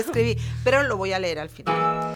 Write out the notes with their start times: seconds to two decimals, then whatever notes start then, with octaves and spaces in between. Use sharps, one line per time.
0.14 D#1
1.67 E3 G#3 A#3 E6